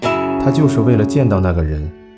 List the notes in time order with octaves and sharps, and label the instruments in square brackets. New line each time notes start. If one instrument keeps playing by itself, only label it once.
[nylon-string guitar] F#2 C#3 C#4 E4 E5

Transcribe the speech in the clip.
他就是为了见到那个人，